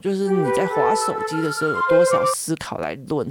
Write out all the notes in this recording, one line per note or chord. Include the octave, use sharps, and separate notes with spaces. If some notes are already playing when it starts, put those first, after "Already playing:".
G4
B4
A4
E6
A4
F6
F6
C6
C5
D6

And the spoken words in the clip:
就是你在划手机的时候有多少思考来论？